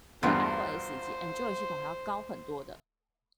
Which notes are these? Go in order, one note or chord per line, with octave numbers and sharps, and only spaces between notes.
E2 G2 F4 F#4 A#4 C5